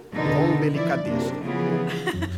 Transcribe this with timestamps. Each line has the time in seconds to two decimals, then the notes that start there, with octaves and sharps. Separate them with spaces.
0.14 B2 D3 D#3 B3 D#4 A4
0.71 E3 F3 E4 D5
1.06 F#2 C3 F#3 A#3 D4
1.42 C#3 E3 F3 B3 F4 G#4